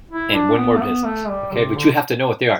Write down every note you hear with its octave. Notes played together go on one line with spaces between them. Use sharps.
E4
D4
B3
A3
B3
A3
G3
C3
D3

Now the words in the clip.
and win more business. Okay, but you have to know what they are.